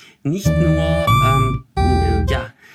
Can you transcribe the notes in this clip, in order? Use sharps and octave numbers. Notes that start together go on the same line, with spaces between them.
D#2 D#3 E3 D5
A1 A#2 C#3 D6
B1 E2 G4
C5